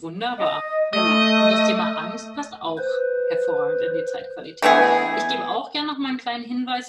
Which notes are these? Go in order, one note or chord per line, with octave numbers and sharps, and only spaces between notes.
D#5
A3 D#5
B4 C5
E3 A3 B3 G#4